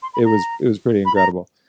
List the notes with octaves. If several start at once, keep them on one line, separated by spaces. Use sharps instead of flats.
C6
B5
A#5
B5
A#5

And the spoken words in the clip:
It was it was pretty incredible.